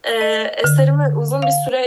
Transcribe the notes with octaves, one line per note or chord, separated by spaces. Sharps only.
D#5
D3
F5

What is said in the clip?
e, eserimi uzun bir süre